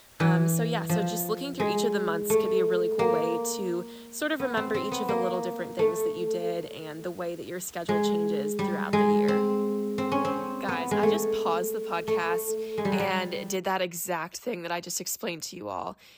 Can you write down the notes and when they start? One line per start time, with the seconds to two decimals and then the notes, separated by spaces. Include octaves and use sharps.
0.20 E3
0.89 F3
1.60 G#3
2.30 A3
2.99 A#3
4.39 B3
4.57 C4
4.74 C4
4.92 B3
5.09 A#3
5.79 A3
7.89 G#3
8.59 G3
8.93 G#3
9.28 C4
9.98 C4
10.12 C#4
10.25 C4
10.68 B3
10.91 G#3
11.03 A3
12.08 A3
12.78 G#3
12.85 G3
12.92 F#3
12.99 G3